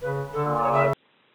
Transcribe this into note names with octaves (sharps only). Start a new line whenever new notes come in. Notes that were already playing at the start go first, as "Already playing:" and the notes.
C#3 B4
D3 A4
D5
C#3 C#5
E5